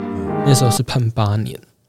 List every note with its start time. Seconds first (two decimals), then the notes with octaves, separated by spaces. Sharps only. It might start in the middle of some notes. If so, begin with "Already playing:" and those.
Already playing: G2 G3 A#3
0.27 D#3 G#3 D#4 G4